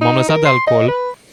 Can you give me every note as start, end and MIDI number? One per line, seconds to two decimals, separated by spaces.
0.01 0.26 63
0.29 0.42 70
0.45 0.63 84
0.67 0.88 75
0.88 1.10 71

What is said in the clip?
M-am lăsat de alcool